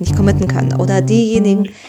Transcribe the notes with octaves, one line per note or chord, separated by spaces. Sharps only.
F#1 D3
C3
G3